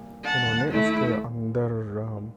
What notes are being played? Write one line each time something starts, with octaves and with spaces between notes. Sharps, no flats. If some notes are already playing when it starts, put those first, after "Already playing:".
F#5 A5
A3 E4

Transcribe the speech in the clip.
उन्होंने उसके अंदर